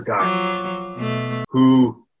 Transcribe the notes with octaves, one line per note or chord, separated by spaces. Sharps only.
F3 F#3 D6
B2 A3